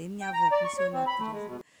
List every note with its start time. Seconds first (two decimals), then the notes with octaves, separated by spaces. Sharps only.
0.21 G5
0.33 A#5
0.52 D5
0.64 C#6
0.78 C#5
0.93 C4
1.07 B5
1.19 A3
1.32 G#3
1.48 B2